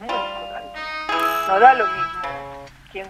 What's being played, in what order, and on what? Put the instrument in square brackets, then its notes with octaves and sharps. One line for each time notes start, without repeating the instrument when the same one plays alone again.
[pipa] G3 F4
[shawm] D#4
[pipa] E3 G#4 [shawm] E4
[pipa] C#3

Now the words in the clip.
muy importante. No da lo mismo quién